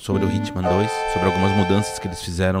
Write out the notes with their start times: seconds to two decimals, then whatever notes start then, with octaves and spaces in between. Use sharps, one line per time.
0.12 G#2 A3 B3 D4
0.64 A4 C5 D#5 F#5 G5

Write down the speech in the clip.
sobre o Hitman 2, sobre algumas mudanças que eles fizeram